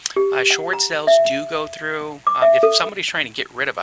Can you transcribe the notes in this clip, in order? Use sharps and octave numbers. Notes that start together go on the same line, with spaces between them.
G4
F#5
A#5
E5
D6
E5
A4